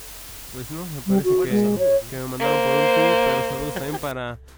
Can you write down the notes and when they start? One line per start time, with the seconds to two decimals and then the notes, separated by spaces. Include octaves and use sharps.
1.07 G3
1.24 F#4
1.50 G#3
1.78 C#5
2.40 A#3 C5